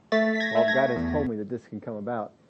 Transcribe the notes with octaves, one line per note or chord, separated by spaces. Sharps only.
A3 A6 B6
B6
G#6 A#6
A3
G#6 A#6
E2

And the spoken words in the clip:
Well, if God has told me that this can come about,